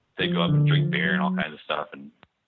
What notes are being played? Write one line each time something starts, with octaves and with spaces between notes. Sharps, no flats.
F3
D3
F3
F#3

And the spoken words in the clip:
they go up and drink beer and all kinds of stuff, and